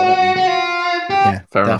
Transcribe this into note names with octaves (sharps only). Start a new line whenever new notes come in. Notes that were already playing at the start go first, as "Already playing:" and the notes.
Already playing: F#4
F#4
F4
G4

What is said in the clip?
I don't think. Yeah, Fair enough.